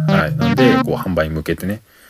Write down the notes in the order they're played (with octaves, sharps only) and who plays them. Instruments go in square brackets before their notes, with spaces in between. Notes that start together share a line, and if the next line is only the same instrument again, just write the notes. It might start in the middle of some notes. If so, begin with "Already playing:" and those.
Already playing: [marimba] D#3
[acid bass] G3
[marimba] C3
[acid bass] A#3
[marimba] A#3 [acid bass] C4